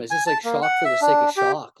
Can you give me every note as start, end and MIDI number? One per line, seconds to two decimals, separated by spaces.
0.11 0.24 80
0.27 0.38 81
0.45 0.60 58
0.62 0.84 78
0.85 1.01 76
1.01 1.30 62
1.37 1.52 67